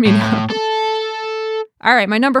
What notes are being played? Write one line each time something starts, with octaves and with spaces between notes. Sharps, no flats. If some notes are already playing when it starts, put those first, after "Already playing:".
A2
A4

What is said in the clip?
me know. All right, my number